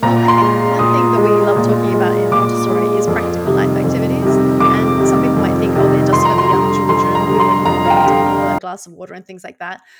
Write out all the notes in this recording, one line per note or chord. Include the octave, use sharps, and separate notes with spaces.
A#2 A#5
C6
G#3
A#2 D#6
G#3
A#2
G#3
A#2 D6
G#3
F2
C3 D#3 G3
F2
C3 D#3 G3
F2 D6
C3 D#3 G3
F2
C3 D#3 G3
F2 C6
A#5
C6
D3 G3
F2 C6
A#5
D3 G3
C6
F2 A#5
F5
G5
D3 G3